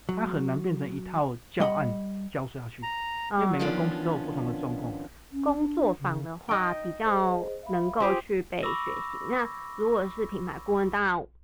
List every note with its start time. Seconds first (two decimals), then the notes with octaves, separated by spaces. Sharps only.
0.09 F#3
1.60 G3 D#5 F#5 B5
2.83 A#5
3.59 D#3 F3 B3 C#4 D4 F4
5.32 C#4
5.57 D4
6.00 C#3
6.49 D#4 G5
7.05 G#4 C5 D#5
7.63 E5 F5 B5
8.00 C4 F4 G4 G#4
8.63 B5 C#6 D6 E6 A#6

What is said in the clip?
它很难变成一套教案教下去，因为每个嗯公司都有不同的状况。工作坊的话，比较能够去被学习。那如果是品牌顾问，当然，